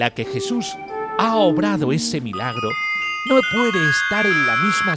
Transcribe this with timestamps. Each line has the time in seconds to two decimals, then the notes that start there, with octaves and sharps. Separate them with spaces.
0.21 G4
0.59 G5
0.91 A4
1.35 D#4
1.80 A#3
2.33 D#6
2.57 D#7
2.70 C7
3.02 F7
3.27 G7
3.43 F#6
3.57 C#6
3.74 G#6
3.98 G6
4.16 D7
4.31 E6
4.53 E6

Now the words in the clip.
la que Jesús ha obrado ese milagro no puede estar en la misma